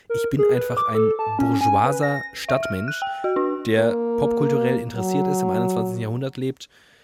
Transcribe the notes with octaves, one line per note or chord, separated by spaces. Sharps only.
A#4
G#4
B4
D6
A4
A5
C#4
G#5
B4
A#6
E5
F6
F#6
G5
F#4
D4
A#3
F#3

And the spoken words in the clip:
Ich bin einfach ein bourgeoiser Stadtmensch, der popkulturell interessiert ist, im 21. Jahrhundert lebt.